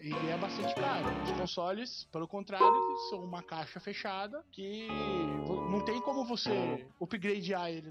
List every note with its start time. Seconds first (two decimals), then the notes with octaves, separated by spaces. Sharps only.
0.12 A#3 C#4 F4 C5 C6 C#6
0.60 G4 C#5 F5
0.77 C3 F3 D4 F#4 A4 D#5
1.03 C#2 C#3 A#4 C5 A5 D#6 A6
1.28 D3 F#4 G#5
2.60 F#4 A#4 A#5
4.89 D2 C4 G#4 C#5 D#6
5.57 D5 B5
6.46 D2 B2 C#4 G#4 A4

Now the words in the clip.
Ele é bastante caro. Os consoles, pelo contrário, são uma caixa fechada que não tem como você upgradear ele,